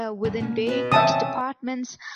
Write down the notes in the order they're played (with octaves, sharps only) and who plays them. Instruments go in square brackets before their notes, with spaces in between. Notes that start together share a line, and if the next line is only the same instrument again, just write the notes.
[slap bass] E2 G2 C3
A#2 A#3 C#4
[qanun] B2 B4
[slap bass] C3 E3 [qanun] C4 C#4 A4 [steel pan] E5 A5 D#6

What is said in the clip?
within various departments.